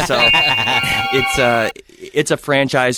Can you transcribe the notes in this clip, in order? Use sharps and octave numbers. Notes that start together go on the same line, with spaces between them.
C#7 D#7 F7
G5 C#6 F6